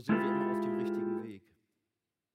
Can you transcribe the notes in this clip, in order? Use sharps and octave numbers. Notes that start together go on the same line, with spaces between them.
G#3 E4 F4 G4 A4 B4